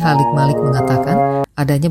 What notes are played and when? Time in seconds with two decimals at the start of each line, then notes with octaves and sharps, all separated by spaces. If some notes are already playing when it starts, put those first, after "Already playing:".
Already playing: A#2 G#5
0.13 A#5
0.33 D#5
0.54 G#4
0.74 C3 F5
0.94 F5
1.04 C#3
1.15 C#5